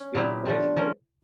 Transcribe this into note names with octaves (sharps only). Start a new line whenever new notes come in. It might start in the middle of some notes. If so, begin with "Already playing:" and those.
Already playing: C#4
A#2 F#3 B3 E4 G4
F3 A3 D4 G4
F3 A#3 C#4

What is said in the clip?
studenten college geef.